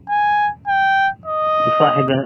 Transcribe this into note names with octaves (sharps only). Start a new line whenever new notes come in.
G#5
G5
D#5